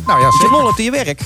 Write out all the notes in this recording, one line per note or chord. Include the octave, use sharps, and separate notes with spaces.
C6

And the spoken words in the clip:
Nou ja, dat je lol hebt in je werk.